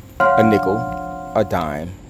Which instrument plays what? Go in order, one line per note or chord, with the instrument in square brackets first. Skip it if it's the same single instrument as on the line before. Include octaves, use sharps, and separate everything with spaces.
[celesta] C#5 F5 F#5 C6 F6